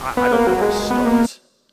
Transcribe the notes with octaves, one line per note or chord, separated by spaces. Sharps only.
B3
A#3
F#3
G#3
B3
A#3